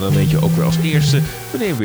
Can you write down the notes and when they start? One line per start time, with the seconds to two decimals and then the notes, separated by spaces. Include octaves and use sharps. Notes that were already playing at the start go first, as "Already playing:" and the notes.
0.09 D3
0.26 D#3
0.42 E3
0.93 D#3
1.01 D3
1.09 C#3
1.17 D#3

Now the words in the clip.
Dan weet je ook weer als eerste wanneer we